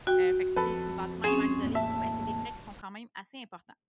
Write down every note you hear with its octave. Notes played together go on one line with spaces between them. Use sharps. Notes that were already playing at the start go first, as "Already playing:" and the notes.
F#4 G5
F2 A4 B4
C4 C#4 G#4
E2 A2 A#3
E5 A5